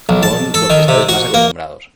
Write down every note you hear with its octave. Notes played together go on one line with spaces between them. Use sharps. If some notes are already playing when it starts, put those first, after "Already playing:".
B1
A5
A4
D#3
C3
F#4
A#3